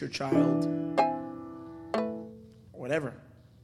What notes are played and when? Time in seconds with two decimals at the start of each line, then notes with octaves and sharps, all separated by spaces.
0.32 E3 D4
0.98 C4 E5 G#5
1.94 A3 B4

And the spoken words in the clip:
your child whatever,